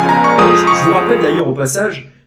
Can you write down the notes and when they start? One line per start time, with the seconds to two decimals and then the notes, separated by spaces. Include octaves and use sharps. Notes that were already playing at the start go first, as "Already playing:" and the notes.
Already playing: C#2 C#3 F3 G#5
0.09 A#5
0.24 C#6
0.38 F2 F3 G#3 D#6
0.67 C#6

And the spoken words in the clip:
Euh, je, je vous rappelle d'ailleurs au passage